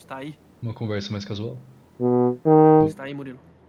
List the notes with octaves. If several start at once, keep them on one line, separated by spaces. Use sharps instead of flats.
B2
D#3